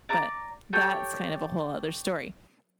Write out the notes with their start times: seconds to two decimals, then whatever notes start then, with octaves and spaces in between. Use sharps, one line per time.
0.09 D5 A#5 D6
0.73 G4 A4 C#5 G5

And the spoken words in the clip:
But that's kind of a whole other story.